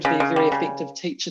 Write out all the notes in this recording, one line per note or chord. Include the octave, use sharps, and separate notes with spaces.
C#3
C#3
G3
C#3